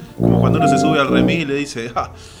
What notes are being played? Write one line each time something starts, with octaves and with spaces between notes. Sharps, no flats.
A#1
G2 D3 F#3 C4 F5
B1